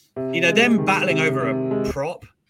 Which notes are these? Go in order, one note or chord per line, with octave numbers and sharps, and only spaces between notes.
C3
G#3
D#3
C3
C3
G#3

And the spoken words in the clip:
you know them battling over a prop